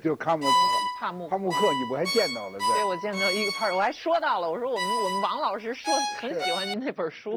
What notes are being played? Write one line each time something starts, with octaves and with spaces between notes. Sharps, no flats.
B5
B5
C#6
B5
C#6
B5
G#5
F#5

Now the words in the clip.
就帕慕帕慕帕慕克，你不还见到了在？对，我见到一个 part，我还说到了，我说我们我们王老师说很喜欢您那本书。